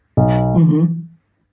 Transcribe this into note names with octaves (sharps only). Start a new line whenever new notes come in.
B1